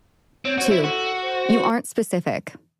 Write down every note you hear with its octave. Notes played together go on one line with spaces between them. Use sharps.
C4 C#5
F#4 C#5
C5
E4
F#4 A4
C5